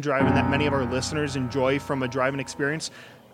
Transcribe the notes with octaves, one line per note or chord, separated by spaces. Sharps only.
C2 F#2 B2